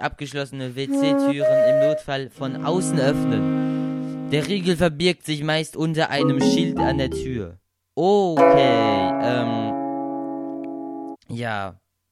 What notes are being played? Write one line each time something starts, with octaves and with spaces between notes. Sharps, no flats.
C#4
D#5
D#3 C4
D3 C4 D#4 B4 C#6 D#6
F#3 A3 B3 C4 G#4 C#5
D#2 D#3 E4 G#5 A5
G4
C#3 E3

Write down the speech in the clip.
abgeschlossene WC-Türen im Notfall von außen öffnen. Der Riegel verbirgt sich meist unter einem Schild an der Tür. Okay, ähm. Ja.